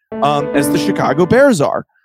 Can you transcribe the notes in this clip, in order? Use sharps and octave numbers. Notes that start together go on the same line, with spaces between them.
A3
B3
D3 D4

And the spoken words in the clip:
um, as the Chicago Bears are.